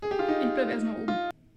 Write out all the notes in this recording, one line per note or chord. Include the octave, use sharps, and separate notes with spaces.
G#4
G4
F4
D#4
F4